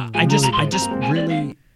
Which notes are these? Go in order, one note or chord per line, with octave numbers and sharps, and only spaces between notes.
F3 G#3 G#5
A#5
A#5
C6
C4 A#5
A#3
G#3 C4
G#5
D5
F5